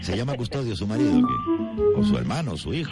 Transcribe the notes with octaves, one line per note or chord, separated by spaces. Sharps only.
D4
B3
D6
E4
A3
G#4
G#3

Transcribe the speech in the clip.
¿Se llama Custodio su marido o qué? ¿O su hermano, su hijo?